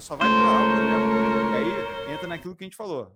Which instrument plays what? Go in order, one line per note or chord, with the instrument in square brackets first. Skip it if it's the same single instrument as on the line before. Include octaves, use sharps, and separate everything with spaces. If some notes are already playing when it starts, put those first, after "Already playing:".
[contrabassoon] C#2 [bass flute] A3 [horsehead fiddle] A#4 C#5 [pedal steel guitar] C5